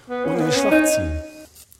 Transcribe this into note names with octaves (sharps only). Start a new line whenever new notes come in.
B3
C#4
A#3
B3
C#4
D#4